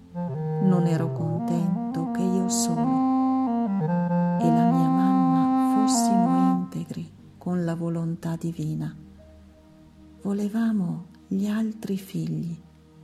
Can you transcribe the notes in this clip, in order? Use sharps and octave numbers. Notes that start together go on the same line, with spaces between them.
F3
C3
D#3
C3
A#2
A#3
G3
A#3
C4
A#3
A#3
C4
A#3
G3
D#3
F3
F3
A#3
C4
A#3
C4